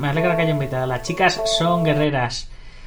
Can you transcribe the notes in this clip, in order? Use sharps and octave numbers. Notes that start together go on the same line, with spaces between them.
A3
C#5
A3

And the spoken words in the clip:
Me alegra que haya invitada. Las chicas son guerreras.